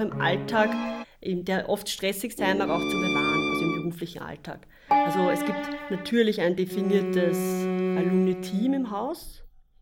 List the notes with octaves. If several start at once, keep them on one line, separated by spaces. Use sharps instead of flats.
C#3 G#3
A#3 D4 C5 E5 G#5
D2
D6
D4 G#5
F#3 F#4